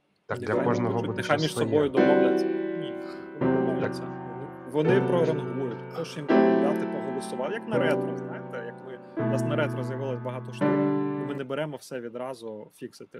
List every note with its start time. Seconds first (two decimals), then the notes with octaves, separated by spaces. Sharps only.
0.53 F#3 B3 D4
1.97 E3 G3 C4 F#4
3.41 E2 C3 F#3 C4 G4
4.85 C3 F#3 B3 F#4 A4
6.29 F#3 A3 C4 E4 G4
7.73 C3 F#3 B3 D4 G4
9.17 B2 A3 E4
10.61 D3 G3 D4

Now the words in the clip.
Так, нехай для кожного буде Нехай між своє. собою домовляться. Ні, вони домовляться. Вони вони прорангують. Хтось їм там дати поголосувати. Як на ретро, знаєте, як ми у нас на ретро з'явилось багато штук, але ми не беремо все відразу фіксити.